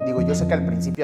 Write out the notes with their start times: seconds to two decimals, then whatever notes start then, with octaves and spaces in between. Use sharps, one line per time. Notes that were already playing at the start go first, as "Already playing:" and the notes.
Already playing: D#5
0.17 F2
0.40 F2
0.62 F2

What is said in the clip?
digo, yo sé que al principio